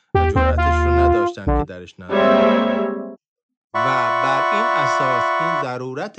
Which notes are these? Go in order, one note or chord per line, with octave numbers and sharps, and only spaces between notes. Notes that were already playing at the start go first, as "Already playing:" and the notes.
E2 G4
D#2 C4
F4
A#1 D3
G3 G#3 A#3 C4 C#5 E5
F4 D5 E5 F#5 B5 C#6